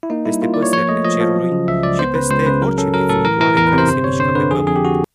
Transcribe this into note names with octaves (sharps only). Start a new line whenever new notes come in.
E4
A#3 D#4
G3 E4
A#3 F4
A#3 D5
C#5
F3 C#5
A3 D#5
F3 D#5
F3
F#3
C#3
C#2 E5
C#2 D5
B3 C5
C#3 B4
C#2 C5
C#3 B4
F#3 A#4
C#4 A4
F#3 A#4
A2 A4
E3 A#4
E3 A#4
E2 A#4
B4
C3 C5
G1 C5
G1 C#5
D3 C5
D3 B4
F2 G#4
F2 G#4
G4
F#4